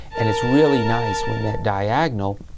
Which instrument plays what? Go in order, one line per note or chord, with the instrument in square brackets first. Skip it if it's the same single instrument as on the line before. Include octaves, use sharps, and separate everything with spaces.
[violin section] A#4 A5